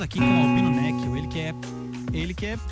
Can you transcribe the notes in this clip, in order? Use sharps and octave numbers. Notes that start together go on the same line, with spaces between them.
B2 C#4